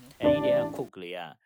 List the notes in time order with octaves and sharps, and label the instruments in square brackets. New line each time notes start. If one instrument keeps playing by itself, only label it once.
[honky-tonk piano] A1 D4 D5